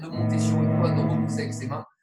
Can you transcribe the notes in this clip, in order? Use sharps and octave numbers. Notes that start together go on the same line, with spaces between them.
A2 D#3 B3